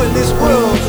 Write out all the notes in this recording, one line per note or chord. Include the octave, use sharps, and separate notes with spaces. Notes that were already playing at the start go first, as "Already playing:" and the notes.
Already playing: E2
B2
A#3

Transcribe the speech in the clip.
in this world,